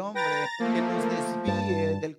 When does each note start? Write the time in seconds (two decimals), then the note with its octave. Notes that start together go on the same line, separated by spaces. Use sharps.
0.15 B4 G5 A#5 A6 A#6
0.60 F3 A3 A#3
1.47 G2 A5